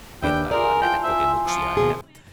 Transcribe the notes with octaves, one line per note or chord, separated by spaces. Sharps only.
D#2 D4 G4 B4 E5 G5
F4 G#4 A#4 D5
E4 F4 G5 A5
C5 E5 G#5
F3 E6
D#2 B2 G#4